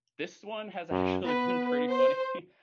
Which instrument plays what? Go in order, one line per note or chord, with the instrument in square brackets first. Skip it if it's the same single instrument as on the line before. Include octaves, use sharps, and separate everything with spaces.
[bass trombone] F#2
[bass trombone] B3 [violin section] B4
[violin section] C5